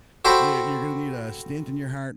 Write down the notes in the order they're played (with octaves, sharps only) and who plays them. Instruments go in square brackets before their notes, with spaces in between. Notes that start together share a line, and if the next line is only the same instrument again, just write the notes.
[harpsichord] F#4 A4 C5 G5 B5 C6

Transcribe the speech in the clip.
yeah, you're gonna need a stent in your heart.